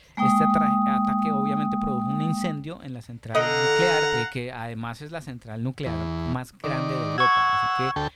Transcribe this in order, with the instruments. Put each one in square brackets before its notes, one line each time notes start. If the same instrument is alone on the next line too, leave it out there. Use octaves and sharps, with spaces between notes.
[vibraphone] G#3 A#3 G5 D#6
[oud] D3 D#5 [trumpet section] F5 F#5 A#5
[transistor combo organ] E2
D#3 D5
[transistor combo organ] F#5 E6 [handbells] C#6 G#6
[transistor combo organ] D2 A4 G5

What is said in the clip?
este ataque obviamente produjo un incendio en la central nuclear, eh, que además es la central nuclear más grande de Europa. Así que,